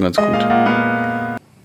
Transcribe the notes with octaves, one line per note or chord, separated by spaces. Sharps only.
G#3 D#5
A#2 F5
A#2 F#5
B3 F5